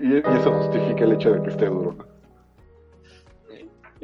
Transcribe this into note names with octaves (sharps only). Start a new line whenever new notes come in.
D#3 G3 G#4 B4 D#5